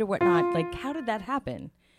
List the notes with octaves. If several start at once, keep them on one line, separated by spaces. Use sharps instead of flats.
F4